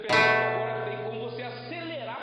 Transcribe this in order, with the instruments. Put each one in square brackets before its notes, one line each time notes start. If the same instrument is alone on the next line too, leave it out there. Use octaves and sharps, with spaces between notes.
[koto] B2 A3